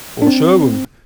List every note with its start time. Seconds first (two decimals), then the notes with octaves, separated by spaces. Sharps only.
0.22 D4
0.27 C4